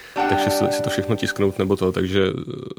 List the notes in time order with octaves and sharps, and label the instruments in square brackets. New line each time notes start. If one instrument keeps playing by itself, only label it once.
[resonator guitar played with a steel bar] G3 D4 F#5 G5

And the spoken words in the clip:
takže si to všechno tisknout nebo to, takže eh,